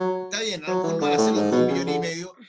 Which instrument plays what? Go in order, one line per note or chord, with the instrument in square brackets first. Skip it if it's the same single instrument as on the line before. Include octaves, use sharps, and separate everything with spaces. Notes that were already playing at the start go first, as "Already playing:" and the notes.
Already playing: [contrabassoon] F#3
F#3
E3
D3
A2
G#2
B2
C#3
D3